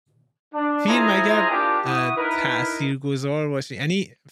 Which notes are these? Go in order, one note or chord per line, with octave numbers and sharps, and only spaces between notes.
D4
E4 F4 G#4 C5 D#5 A#5
A#3 D4 F4 G4
E4 F#4 D#6
D#4 E4 A#4 B4